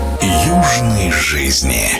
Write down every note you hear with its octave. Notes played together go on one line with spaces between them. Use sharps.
A#3 F4
G#4
F4
F3
A#2